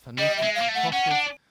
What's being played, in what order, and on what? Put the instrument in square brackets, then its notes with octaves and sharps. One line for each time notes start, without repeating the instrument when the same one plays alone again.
[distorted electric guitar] G3 [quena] D#5
[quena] E5
[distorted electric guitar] G#3
[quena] F5
[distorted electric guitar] A#3
A3
[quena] F#5
[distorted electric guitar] C#4 [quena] F#5
[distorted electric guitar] D4